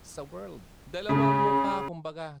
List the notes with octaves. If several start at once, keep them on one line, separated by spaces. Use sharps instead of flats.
C#3